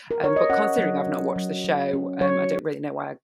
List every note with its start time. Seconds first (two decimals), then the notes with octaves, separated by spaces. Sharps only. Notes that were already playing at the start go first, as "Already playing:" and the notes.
0.11 A#4
0.24 C#5
0.36 D#5
0.50 C#4 F#5
0.78 F#3
1.07 C#4
1.36 F#3
1.64 F#3
1.93 C#4
2.21 F#3 C#5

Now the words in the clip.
Um, but considering I've not watched the show, um, I don't really know why I